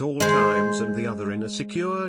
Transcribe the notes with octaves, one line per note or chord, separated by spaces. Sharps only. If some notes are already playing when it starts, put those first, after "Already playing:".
G#3 C5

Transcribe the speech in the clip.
all times and the other in a secure